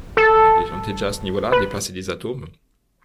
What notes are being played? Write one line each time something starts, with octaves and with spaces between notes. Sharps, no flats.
A4
B4